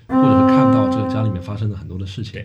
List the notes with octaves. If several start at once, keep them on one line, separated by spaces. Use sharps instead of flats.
C4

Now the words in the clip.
或者是看到这个家里面发生的很多的事情。